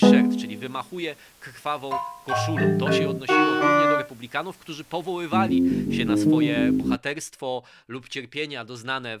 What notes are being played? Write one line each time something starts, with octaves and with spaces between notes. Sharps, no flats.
G#3 B3
F5 B5 C6
A2 D#5 F#5 G5 C#6 G6
E3 F#3 G3 D4 G4 A4
D#3 F3 C#4 G4 A4 D#5
D#3 F#4
D3 D4
A2
F2
G1
F#1
G#2
D#3
D3
G#1
C2